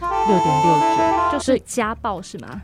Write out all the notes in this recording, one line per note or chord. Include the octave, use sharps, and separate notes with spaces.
F4
G4 A4
E4
C4
D4
E4
E4
G4
F4